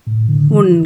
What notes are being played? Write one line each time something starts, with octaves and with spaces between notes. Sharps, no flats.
A2
D3
E3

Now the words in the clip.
உன்